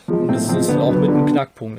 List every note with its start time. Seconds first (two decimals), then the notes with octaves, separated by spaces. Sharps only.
0.08 F3 G#3
0.29 A2 C4
0.48 F3 C4
0.53 G#3
0.68 D3 B3
0.88 F#3 B3
1.08 D3